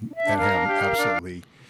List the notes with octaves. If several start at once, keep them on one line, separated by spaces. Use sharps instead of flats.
D4
E5
D4
A#4 F5
D4
G4
A#4
D4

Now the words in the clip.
that have absolutely